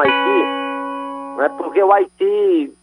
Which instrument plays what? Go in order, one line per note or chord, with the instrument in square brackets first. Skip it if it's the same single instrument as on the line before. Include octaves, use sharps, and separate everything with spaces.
[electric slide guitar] C#4 B4